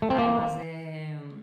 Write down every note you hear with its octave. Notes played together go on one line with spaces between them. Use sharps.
A3
C4
A#3